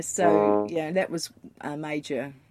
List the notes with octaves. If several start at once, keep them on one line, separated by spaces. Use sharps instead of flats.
G#2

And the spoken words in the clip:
So yeah, that was a major